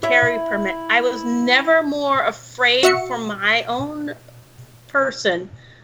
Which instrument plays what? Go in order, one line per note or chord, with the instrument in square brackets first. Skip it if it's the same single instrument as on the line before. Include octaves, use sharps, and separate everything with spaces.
[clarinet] E4 [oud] C#5 E5
[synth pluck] F#4 E5 C#7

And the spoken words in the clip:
carry permit, I was never more afraid for my own person